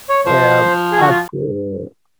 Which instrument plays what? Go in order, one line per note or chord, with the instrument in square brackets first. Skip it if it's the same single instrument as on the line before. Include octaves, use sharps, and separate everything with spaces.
[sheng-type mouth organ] C#5
[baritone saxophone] F3 [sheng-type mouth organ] C5
[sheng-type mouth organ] G#4
F#4
F4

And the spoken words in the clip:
eh, att, eh,